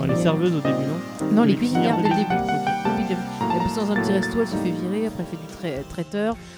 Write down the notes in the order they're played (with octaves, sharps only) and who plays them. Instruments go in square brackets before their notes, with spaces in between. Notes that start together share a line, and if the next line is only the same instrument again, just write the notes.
[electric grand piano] A#2 G3 C4 D#4 D5
A#2 G3 C4 D#4 D#5
D#3 G3 C4 D#4
D#3 G3 C4 D#4 F#5
A5
A5
G5
C3 G3 A#3 F#5
F#5
G5
C3 G3 A#3 A5
A2 F#3 A#3 A#5
A5
A#5
A2 F#3 A#3 A6
A6
A2 G3 A#3 D#4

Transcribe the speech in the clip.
Enfin, les serveuses au début, non Non les, cuisinières dès le début. Ok. Oui oui. Elle bosse dans un petit resto, elle se fait virer, après elle fait du trai- traiteur,